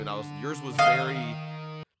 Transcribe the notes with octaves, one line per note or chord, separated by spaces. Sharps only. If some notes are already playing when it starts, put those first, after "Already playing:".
Already playing: D3
D3
D#3 D#5 F5